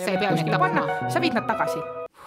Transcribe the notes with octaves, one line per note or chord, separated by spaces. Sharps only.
F#5
D#3
C#5
A#4
C#5
F#5
B2
C4
D#6
E5
B4
D#6